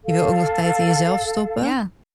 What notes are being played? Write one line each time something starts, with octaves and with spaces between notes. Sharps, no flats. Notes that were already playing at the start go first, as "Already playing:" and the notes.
A4 F5